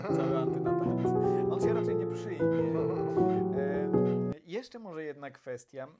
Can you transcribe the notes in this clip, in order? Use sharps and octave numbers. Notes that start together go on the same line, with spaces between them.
C#3 E3 G4
G4
F#4
F4
B2 F#3 E4
F#4
G#4
G4
G4
A#2 F3 G#4
A4
A2 E3 B4
A#4
A4
G4
A2 F#3 F#4
G4
G#4
G#4
B2 F#3 G#4